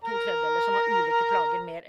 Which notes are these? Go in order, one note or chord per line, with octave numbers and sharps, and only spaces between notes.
A#4 A#5